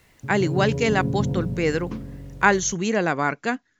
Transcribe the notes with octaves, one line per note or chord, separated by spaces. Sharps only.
C#3
C#3
E2
C#3
F#1
F#1
F#1
F#1